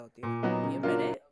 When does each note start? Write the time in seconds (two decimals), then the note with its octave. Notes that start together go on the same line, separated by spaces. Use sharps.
0.23 A#2
0.43 F#3 B3 D#4
0.63 C#3
0.83 F#3 A#3 D4 F4